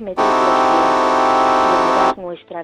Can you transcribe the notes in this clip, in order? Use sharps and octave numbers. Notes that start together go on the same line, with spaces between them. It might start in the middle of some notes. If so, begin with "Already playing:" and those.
C4 D#4 E4 F#4 G4 A4